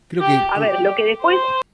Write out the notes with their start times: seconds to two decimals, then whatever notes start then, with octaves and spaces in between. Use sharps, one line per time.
0.20 G4
0.71 G4
1.22 C5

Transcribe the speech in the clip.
Creo que a ver, lo que después,